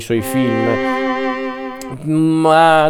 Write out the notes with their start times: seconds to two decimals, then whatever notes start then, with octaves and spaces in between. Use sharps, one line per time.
0.20 C4 G4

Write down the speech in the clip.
suoi film, ma